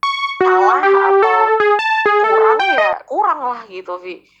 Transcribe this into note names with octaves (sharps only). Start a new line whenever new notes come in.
C#6
F#4
G4
A4
G#4
A5
G#4
A4
G5
D#5